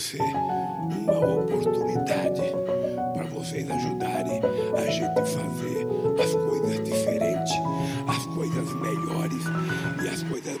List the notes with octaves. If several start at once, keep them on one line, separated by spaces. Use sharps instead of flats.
C#3 A5
F#3 G#5
F#3 F#5
F#3
E3
E3
E3 D5
C#3 B4
F#3 A4
B2 G#4
F#3 A4
B2 G#5
C#3 F#5
F#3 D5
F#3 D5
F#3 C#5
F#3 C#5
B2 C#5
B2 D5
B2 F#5
E3
E3
E3
C#3
B2 G#5
F#3 G#5
B2 F#5
B2 E5
A2 C#5
F#3 B4
F#3 A4
A2 D5
E3 E5
E3 F#5
A2 B4
E3
B2
B2
B2 A4
F#3 G#4
C#3 A4
E3 B4
E3 A4
E3 G#4
A2 A4
F#3
A2 C#5
A2 D5
E3 E5
E3 F#5
E3 G#5
C#3 B5
C#3
C#3
C#3 C#6
E3
E3
C#3
E3 D6
E3 D6
E3 D6
E3
E3
E3
F#6
F#3 E6
C#3 F#6
C#3 F#6
F#3 G#6
E3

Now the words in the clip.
ser uma oportunidade para vocês ajudarem a gente fazer as coisas diferentes, as coisas melhores e as coisas